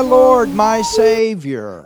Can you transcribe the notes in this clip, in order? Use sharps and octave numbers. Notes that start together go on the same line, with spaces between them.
D4
C#4
A#5
A4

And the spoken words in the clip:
Lord, my Savior.